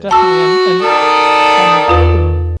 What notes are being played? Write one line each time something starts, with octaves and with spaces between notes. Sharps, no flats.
F#4 A5 E6
A4 A#4 D5 D#6
E2 F4 B4